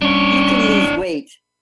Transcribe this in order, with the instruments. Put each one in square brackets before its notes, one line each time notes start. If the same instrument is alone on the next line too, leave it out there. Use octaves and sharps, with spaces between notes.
[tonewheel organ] G3 C#4 [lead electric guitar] D4 C#5